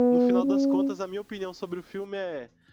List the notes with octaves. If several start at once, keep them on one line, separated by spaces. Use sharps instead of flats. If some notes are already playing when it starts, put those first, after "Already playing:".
Already playing: B3
C#4